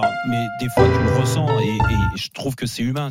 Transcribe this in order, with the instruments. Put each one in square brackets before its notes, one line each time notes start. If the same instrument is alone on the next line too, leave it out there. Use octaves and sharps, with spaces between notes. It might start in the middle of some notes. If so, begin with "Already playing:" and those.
[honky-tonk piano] F5
[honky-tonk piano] F#1 G4 B4 [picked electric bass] F2 A#2 C4
[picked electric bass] A#2 C#3
[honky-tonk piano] A4 A#5
[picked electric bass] C2 F#2 A#2 [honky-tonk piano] A5 F6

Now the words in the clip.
mais des fois tu le ressens et, et je trouve que c'est humain.